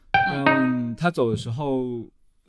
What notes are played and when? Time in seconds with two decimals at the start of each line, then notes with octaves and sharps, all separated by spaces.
0.14 G5
0.47 D#4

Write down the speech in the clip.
嗯，他走的时候，